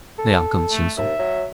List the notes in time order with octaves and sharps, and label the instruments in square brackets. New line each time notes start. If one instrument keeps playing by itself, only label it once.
[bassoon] A4
[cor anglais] A3
[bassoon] D#2 [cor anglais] E5
[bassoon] F#3